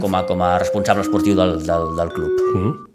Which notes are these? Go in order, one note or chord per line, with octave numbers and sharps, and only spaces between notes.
C5
D#4
C#6
F#4
D6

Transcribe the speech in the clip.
Com, a, com a responsable esportiu del, del, del club. Mm.